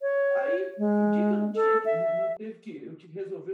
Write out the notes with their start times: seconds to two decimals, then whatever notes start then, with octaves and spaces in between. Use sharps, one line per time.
0.02 C#5
0.78 G#3
1.55 A4
1.86 E5